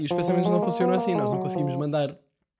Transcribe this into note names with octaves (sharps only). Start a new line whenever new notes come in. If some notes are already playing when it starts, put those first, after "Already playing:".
F3
F#3
G#3
A#3
B3
A#3
G#3
F#3
F3